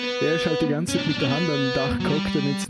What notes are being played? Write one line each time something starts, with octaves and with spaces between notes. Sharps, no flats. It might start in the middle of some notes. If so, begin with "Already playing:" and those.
Already playing: B3
C#4
D4
D4
C#4
B3
F#3
G3